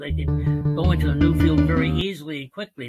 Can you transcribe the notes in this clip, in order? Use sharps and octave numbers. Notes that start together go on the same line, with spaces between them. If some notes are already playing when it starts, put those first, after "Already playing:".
D#2
D3
D3
D3
D#2
D3
D#2 D4
D#2 D4
D#2 D4
D#2 C4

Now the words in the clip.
They can go into a new field very easily and quickly.